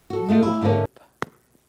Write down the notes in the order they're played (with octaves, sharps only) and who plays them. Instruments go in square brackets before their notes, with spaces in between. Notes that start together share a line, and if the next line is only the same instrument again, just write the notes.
[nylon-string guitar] F#4 A4
G#3 A3 F4
E4
G#2 D3 E3 A#3 C#4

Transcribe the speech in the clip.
new hope.